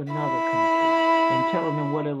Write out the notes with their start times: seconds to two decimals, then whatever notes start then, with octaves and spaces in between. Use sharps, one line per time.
0.13 E4 B5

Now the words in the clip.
another country and telling them whatever